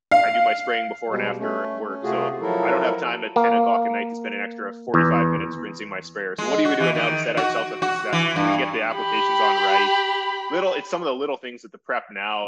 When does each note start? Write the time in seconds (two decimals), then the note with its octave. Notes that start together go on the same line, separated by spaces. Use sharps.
0.11 F5
1.09 B2 G3 G#3
1.39 A3 C#4
1.88 C#4
2.03 C3 A3 F4 F#4 G#4
2.41 F3 F#3 E4 A4 A#4
3.36 A#3
4.94 E2
6.38 G#3
6.65 F#4
6.80 E3
6.95 D#3
7.37 F#4
7.82 F#4
8.13 E3
8.36 G2
8.95 G4 B5